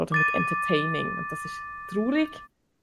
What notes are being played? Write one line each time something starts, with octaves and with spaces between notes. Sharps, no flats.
D6 A6 D#7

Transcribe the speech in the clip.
oder mit Entertaining. Und das ist traurig